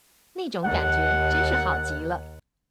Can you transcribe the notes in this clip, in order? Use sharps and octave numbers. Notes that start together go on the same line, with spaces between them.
D#2 F#5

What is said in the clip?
那种感觉真是好极了。